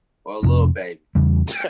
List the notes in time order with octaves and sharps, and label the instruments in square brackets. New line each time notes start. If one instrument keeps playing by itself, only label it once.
[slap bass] F2 C3 F3 C4
E2 C#3 G3